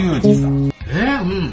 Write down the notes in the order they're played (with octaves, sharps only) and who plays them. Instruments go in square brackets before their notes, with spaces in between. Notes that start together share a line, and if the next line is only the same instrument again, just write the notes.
[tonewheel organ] C#3 [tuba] G#3